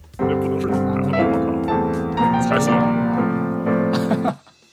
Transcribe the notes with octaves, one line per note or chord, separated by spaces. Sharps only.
G2 D3 G3 C4
G2 D3 G3 C4
E5
E2 E3 A3 C4 F5
E2 E3 A3 C4 A5
C2 A#2 F3 A#5
G5
D5
C2 A#2 F3 D5
A2 F3 C4
A2 F3 C4 D5